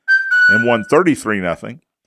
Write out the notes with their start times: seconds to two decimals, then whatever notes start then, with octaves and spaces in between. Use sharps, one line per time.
0.08 G6
0.31 F#6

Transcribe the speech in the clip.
and won 33 0.